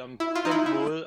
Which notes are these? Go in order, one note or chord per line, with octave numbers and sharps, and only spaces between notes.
E4
F4
D#4
E4
E4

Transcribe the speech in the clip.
om den måde